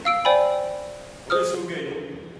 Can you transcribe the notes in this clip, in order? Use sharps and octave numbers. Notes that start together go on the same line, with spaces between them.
F5 E6 D7
C5 D5 G5 G#5 B5
C5 D#6 F6